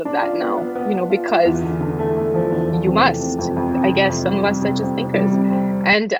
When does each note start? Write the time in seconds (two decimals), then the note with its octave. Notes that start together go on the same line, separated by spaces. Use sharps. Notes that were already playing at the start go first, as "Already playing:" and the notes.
0.05 D4
0.22 F4
0.40 B3
0.57 B3
0.75 B3
0.93 B3
1.10 F4
1.28 F4
1.45 E2
1.63 D3
1.81 D3
1.99 A3
2.15 A3
2.34 F3
2.51 E2
2.69 F3
2.86 C3
3.04 A3
3.21 C3
3.39 F2
3.57 F2
3.74 C3
3.92 C3
4.09 F2
4.27 G3
4.45 C3
4.62 C3
4.80 C3
4.98 C3
5.15 G3
5.33 C3
5.50 C4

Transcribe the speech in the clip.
of that now you know because mm. you must i guess some of us are just thinkers. And